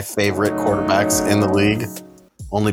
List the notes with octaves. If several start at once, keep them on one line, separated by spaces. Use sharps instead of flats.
F#2 A2 C#3 F#3 D#4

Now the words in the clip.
favorite quarterbacks in the league, only